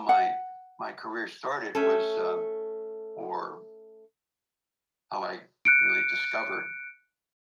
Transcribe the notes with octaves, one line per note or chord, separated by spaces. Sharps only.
F#5
A3 C#4 A4
F#6 C#7 D7